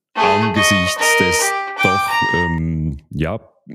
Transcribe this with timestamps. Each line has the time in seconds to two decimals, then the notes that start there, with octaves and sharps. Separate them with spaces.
0.16 A3 G#4
0.55 D#5 C#6
0.98 A#4 D#5
1.41 G4
1.78 G5 D6
2.09 A#5